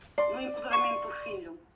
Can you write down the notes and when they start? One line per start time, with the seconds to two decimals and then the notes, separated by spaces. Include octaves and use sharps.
0.18 D5 C6
0.71 C6 C#6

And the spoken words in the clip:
no empoderamento do filho.